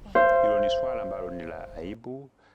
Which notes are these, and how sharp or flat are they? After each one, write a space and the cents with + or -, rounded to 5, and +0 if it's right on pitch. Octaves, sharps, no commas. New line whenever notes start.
C5 +0 F5 -45